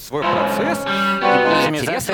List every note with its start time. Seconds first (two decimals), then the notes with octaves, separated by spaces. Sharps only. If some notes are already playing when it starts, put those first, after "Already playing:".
0.22 B1 G#2 E4 F4
0.37 C#4
0.87 G3
1.22 G3 B3 C4 F#4
1.44 G#3 D#4 F4